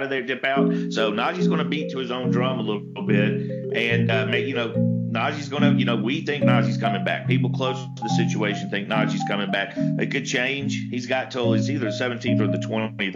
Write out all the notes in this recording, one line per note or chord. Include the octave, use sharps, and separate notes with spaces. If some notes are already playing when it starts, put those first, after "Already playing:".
F3 A#3 C#4 G#4
G#4
F3 A#3 C#4 G#4
A#4
C5
C3 F3 G#3 C#4 A#4
G#4
C3 F3 G#3 C#4 G4
G#4
C5
G4
G#4
A#2 F3 A#3 A#4
G4
G#4
A#4
A#2 F3 A#3 C5
C3 G3 A#3 C#4
C3 G3 A#3 C#4 C#5
F5
C3 F3 C4
G#5
G#5
C3 F3 C4 G5
F5
D#3 G3 A#3 C#4 G#5
G5
F5
D#3 G3 A#3 C#4 D#5
A#2 G#3 C4
A#2 G#3 C4 C#5
D#5
A#2 G#3 C#4 D#5
D#5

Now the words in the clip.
of there, dip out. So Najee's going to beat to his own drum a little bit and uh, make, you know, Najee's going to, you know, we think Najee's coming back. People close to the situation think Najee's coming back. It could change. He's got till it's either the 17th or the 20th.